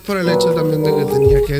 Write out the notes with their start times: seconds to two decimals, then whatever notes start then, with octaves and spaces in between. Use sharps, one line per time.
0.23 A#2 F#3 B4
0.79 D3 G3 A#4
1.08 G#4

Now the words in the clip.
por el hecho también de que tenía que